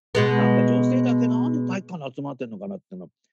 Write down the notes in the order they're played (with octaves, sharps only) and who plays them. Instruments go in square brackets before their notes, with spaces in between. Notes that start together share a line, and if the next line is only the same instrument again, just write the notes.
[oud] B2 G#3 B3